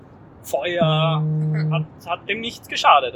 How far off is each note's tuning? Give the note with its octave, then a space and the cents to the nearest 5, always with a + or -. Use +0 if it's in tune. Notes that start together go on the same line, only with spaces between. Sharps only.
D#3 -15